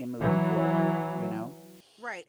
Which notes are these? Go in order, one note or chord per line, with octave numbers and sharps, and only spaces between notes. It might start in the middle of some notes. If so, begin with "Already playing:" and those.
E3 F#3